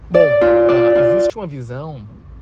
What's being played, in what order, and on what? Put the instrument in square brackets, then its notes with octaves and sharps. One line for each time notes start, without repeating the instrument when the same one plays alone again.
[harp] D5
F4
D5
F4